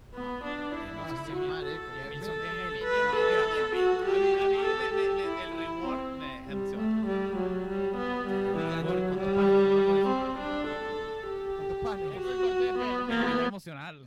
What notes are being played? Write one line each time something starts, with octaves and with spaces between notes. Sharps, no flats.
B3
D4
E4
F#4
A4
A4
B4
A4
F#4
G4
A4
G4
E4
E4
C4
G3
A3
G3
F#3
G3
B3
G3
E3
F#3
G3
C4
D4
A4
G4
F#4
B3
B3